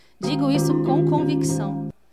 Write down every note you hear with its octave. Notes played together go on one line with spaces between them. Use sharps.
D#3 G#3 C#4 F#4
D#3 G#3 C#4 F4
D#4
D#3 G#3 C#4 F4
D#3 G#3 C#4
D#3 G#3 C#4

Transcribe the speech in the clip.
Digo isso com convicção.